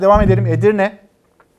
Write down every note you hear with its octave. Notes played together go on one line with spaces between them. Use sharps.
F#3
A3
A#2